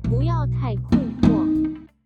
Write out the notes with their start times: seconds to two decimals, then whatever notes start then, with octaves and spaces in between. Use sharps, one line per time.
0.04 B1
0.92 C4
1.23 C4 D#4